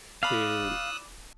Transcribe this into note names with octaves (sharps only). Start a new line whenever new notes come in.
D5 F5 B5 D#6 E6 F#6